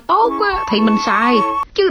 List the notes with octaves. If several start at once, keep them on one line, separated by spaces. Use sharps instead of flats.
C#4 E4 G#4 D6
C#6
B5
A5 C#6
B5
E4 G#4 B4 A5 C#6
E4 A4 C#5